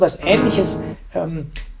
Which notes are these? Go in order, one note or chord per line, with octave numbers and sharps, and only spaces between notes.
E2 A2 D3 D#3 G#3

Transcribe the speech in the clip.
was Ähnliches, ähm,